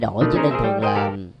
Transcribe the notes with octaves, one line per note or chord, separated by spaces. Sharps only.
B2 D3 D#3 A3
C#4 D#4 G#4 A#4 C5 C#5
G#4 A#4 C5 E5
G3 G5
A#4 C5 D#5 G5
G4 A4 A#4 F5